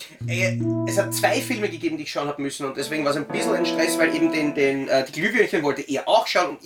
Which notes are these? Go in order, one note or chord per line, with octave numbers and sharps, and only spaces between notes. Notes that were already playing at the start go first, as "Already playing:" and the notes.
A#2
E4
A3 D5
F3 B3 E4 C#5